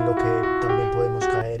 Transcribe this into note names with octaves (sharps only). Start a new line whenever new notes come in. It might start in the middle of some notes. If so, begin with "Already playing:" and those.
Already playing: E4 F4
F#4
F#4
G4
F#4